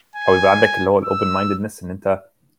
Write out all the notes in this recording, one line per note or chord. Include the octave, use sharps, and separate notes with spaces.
G#5
E6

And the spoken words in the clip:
أو يبقى عندك اللي هو ال open mindedness إن أنت